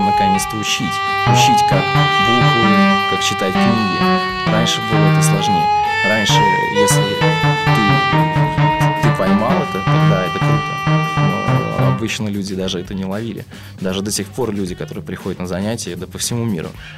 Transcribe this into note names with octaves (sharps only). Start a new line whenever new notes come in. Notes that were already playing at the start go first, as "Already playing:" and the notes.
Already playing: G#4
G4
G4
B2 G#4
C#3 G4
D3
D3
G3
G3 F#4
F#3
E3 G4
D#3
G#4
A4
D3 A#4
B4
D3
D#3 A4
D3
D3 G4
C#3
D#3 D#4
D3
D3 D#4
D3
D3 D4
G3
F#3 G4
D3
D#3
D3
D#3
D3
C3
C3